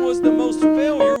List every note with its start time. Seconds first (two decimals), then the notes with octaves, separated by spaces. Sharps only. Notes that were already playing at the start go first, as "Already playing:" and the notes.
Already playing: F4
0.23 D#4
0.62 D#4
1.00 C#5